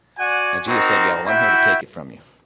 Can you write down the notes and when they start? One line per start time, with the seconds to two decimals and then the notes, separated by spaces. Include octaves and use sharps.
0.18 F#4 D5 F#5 G#5
0.68 C4 D#4 F#4 A#4
1.27 E4 F#4 E5 G5